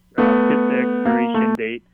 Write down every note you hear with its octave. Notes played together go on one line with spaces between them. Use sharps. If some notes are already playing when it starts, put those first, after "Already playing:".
A3 B3
A#3
A3